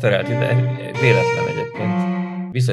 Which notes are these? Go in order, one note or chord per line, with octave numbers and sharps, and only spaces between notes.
C3 D4
A#4
F3 F#3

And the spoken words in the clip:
terelt ide, véletlen egyébként, vissza